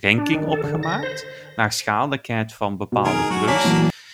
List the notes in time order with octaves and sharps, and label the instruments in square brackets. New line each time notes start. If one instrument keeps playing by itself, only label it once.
[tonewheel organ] D4
D#3
A4
D3
A#6
C5
[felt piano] B2
[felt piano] D#3 G#5 D7 [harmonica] G#4 A#4
[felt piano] F#3 [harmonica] F#4
[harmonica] A#3 D4 [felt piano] C#5 G#5 B6
[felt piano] A#2 E3 F#3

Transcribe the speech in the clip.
ranking opgemaakt naar schadelijkheid van bepaalde drugs.